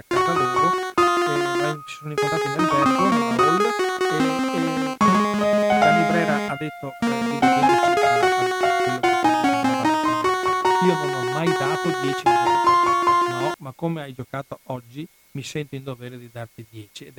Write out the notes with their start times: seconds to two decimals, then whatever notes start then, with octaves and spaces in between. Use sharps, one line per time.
0.11 F4
0.16 F#4 C#6
0.36 D#6
0.56 C#6
0.98 F4 D#6
2.18 G#4
2.59 D#4 D#6
2.71 C#6
2.82 C4 D#6
2.99 C#6
3.12 A#3
3.39 F#4 D#6
3.60 G#4
3.79 F#4
4.00 F#4
4.20 C4
5.01 G#3 C#6
5.08 F#3
5.15 G#3
5.41 D#5
5.70 F#5
5.82 F5
7.02 A#3
7.42 C4 F#5
7.63 G#5
7.69 F4
7.83 F5
7.97 G#4
8.03 F5
8.23 F#4 F#5
8.63 F5
9.03 F4 F#5
9.24 D#4 G#5
9.44 C#4 F#5
9.64 C4 G#5
9.85 D#4 A#5
10.05 C6
10.24 F#4 C#6
10.46 C#6
10.65 F#4 A#5
11.46 F#4
12.26 F4 G#5
12.46 A#5
12.67 C6
12.86 C#6
13.07 C6